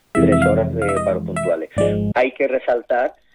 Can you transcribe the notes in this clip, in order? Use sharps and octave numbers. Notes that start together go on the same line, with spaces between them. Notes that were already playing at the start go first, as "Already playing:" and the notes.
F2 C3 E3 G#3 E5
E5
F5
F5
E5
D#5
E5
G#1 G#2 F3 G#3 D5